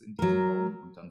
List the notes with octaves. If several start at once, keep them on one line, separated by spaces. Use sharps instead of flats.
F#3 A#4